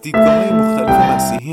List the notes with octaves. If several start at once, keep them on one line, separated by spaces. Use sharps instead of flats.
A3 E5
A3
C2 G5